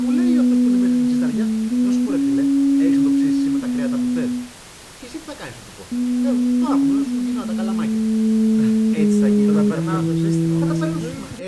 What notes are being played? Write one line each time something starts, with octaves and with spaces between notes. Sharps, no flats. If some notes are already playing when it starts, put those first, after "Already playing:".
Already playing: B3
A3
B3
C#4
B3
B3
C#4
B3
A3
G#3
E3